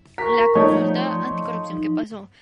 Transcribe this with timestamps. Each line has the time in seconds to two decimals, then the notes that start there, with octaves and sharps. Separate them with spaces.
0.18 A#4 A#5 C#6 B6
0.55 F3 G3 A3 D#4 C#5 D5
0.96 C6
1.71 D#4